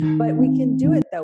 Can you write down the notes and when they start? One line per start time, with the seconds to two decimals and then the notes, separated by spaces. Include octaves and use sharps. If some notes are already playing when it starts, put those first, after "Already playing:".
Already playing: D#3
0.37 C4
0.83 D#3